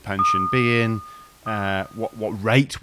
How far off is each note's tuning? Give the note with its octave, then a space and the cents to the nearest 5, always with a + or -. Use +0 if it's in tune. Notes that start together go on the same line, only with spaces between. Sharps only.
D#6 -30
D#6 -15